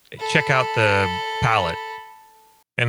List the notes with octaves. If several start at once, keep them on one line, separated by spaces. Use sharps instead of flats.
A4 B5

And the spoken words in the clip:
check out the palate, and